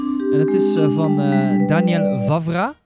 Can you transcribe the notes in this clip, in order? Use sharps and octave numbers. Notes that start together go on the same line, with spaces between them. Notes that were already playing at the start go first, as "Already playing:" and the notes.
Already playing: C4 D4
G4
G#3
D4
G3
G3
B4
D5